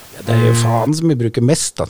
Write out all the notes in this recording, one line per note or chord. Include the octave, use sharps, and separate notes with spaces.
A#2